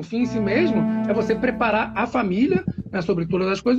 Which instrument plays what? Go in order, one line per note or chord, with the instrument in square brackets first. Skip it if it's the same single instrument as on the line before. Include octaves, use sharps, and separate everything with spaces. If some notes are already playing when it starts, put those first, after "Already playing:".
[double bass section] B1 A3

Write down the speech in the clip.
O fim em si mesmo é você preparar a família né, sobre todas as coisas